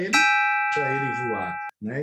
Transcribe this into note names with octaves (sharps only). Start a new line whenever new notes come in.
G#5 E6 G6 B6 D7 E7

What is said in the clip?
ele para ele voar. Né?